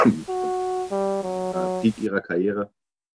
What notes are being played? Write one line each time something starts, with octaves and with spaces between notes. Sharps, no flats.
F#4
G3
F#3
F#3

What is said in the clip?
äh, Peak ihrer Karriere